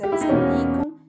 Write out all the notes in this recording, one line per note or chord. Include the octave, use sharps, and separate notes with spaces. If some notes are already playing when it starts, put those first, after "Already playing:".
G4
E4
D#4
E2 B2 A#3 C#4